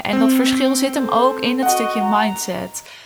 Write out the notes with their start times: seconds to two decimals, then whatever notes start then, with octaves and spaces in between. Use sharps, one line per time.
0.13 C4 G5
1.00 A4 C5
1.63 F#4 D#5 F#5
2.04 A#5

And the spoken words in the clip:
En dat verschil zit hem ook in het stukje mindset.